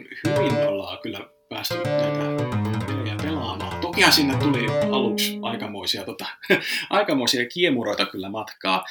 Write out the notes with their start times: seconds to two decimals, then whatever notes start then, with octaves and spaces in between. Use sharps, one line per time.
0.25 D3
0.36 C#3
0.50 D3
1.70 F3
1.85 D3
2.38 B2
2.52 G#2
2.65 A2
2.74 G#2
2.81 F#2
2.88 G#2
3.19 F#2
3.60 F#2
3.71 F2
3.93 F2
4.33 B2
4.40 C#3
4.54 C#3
4.68 D3
4.81 G#3